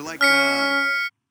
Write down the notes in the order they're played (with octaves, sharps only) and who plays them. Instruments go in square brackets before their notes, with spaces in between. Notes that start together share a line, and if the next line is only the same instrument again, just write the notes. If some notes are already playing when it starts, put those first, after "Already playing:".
[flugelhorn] C#4 [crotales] F6 B6 C#7